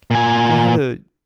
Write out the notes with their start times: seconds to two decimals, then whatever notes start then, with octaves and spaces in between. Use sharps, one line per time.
0.11 A#2 G#5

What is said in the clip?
但他的。”